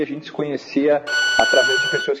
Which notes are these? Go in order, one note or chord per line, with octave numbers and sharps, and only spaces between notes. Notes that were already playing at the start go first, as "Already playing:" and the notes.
F#6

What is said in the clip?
a gente se conhecia através de pessoas